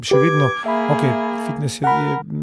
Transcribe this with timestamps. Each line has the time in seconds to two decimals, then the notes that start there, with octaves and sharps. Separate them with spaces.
0.11 G4 B4 D6 G#6
0.66 A#3 G#4 E5 B5
1.84 A#4 F#5 B5